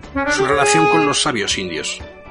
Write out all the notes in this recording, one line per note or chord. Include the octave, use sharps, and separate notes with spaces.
C#4
D4
G4
C#5
G#4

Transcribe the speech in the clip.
su relación con los sabios indios.